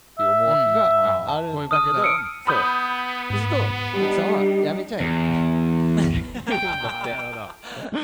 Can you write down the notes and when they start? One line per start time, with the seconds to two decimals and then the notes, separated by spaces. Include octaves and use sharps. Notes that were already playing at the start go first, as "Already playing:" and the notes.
0.19 E5
1.28 A5
1.71 D#6 F6 D#7
2.02 E6 C#7 D7
2.47 B3 B5 D#6 G6
3.30 G#2
3.93 G3 D4 D#4 G4
5.00 E2
6.52 G5